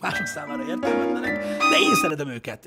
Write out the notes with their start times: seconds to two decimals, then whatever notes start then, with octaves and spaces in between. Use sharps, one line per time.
0.13 G6 B6
0.47 B3 D#4
0.83 C#4 F4 A#4
1.24 G#3 D4 D5 A6 B6
1.61 C#4 D#4 G5 D#6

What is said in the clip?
mások számára értelmetlenek, de én szeretem őket.